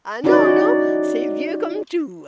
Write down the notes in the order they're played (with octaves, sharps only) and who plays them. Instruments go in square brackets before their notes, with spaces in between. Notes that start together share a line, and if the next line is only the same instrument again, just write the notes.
[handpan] C#4 D#4 E4 F#4 D5